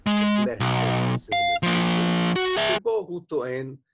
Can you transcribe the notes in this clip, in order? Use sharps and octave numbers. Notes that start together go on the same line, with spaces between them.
G#3
B1
F5
F3 A#3
F#4
G#4 E5